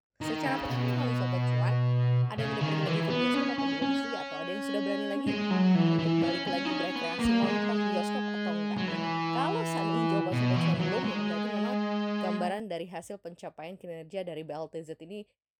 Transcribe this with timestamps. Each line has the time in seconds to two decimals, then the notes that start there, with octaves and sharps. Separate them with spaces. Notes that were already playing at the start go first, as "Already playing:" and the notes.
0.21 D#3
0.45 C#3
0.69 B2
2.38 C#3
2.61 D#3
2.86 E3
3.10 B3
3.34 C#4
3.58 C#4
3.82 C#4
5.27 G#3
5.51 F#3
5.75 E3
5.99 E3
6.22 C#4
6.47 C#4
6.65 D#4
6.70 C#4
6.95 B3
7.19 A#3
7.43 G#3
8.78 F#3
8.88 E3
10.32 B2
10.56 E3
10.74 E3
10.80 F#3
11.04 G#3